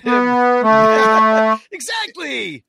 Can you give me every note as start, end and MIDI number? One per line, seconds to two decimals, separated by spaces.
0.06 0.62 59
0.63 1.53 57